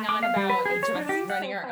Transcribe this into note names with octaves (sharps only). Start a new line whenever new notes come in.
D6
F5
G3
B4
G#4
C#5
D4
G4
F#5